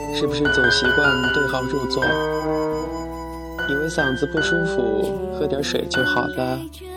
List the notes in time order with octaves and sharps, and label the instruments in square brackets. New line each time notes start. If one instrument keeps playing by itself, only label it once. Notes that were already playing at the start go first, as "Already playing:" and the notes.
Already playing: [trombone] D3
[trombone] C#3 [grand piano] F#6
[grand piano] G6
F#6
F6
[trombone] C3 [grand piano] F#6
[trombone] D#3 [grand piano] G6
[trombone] D#3
E3
[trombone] F3 [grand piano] F#6
[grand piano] G6
[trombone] G3 [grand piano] F#6
[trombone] F#3
F3
[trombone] F#3 [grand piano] F#6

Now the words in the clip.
是不是总习惯对号入座？以为嗓子不舒服，喝点水就好了。